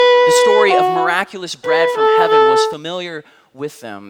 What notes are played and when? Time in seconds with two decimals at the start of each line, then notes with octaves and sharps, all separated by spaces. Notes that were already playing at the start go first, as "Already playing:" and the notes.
Already playing: B4
0.70 F#4
1.65 B4
1.97 A4
2.29 A4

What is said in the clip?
The story of miraculous bread from heaven was familiar with them.